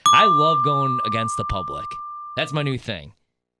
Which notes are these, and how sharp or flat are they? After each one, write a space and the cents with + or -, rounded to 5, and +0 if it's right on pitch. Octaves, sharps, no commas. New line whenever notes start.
D6 +20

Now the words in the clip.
I love going against the public. That's my new thing.